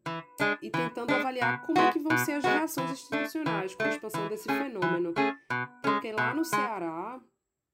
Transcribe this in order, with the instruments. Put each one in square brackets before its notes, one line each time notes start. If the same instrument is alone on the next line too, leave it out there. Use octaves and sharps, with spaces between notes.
[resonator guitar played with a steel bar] E3
G#3 D4
E3
G#3 D4
B2
G#3 B3 F#4
B2
G#3 B3 F#4
E3
A3 D4
E3
A3 D4
E3
A3 C#4 G#4
E3
A3 C#4 G#4
B2
G#3 C#4
B2
G#3